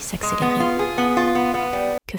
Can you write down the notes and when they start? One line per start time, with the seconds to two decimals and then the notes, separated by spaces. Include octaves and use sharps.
0.23 G#3
0.42 B3
0.60 F4
0.79 G#4
0.98 B3
1.17 F4
1.35 B3
1.54 B3
1.73 G3